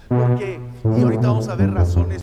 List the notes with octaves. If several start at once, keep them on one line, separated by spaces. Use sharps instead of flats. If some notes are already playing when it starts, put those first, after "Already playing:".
B2
A2
B2
A2
B2
A2
G2
F2
F2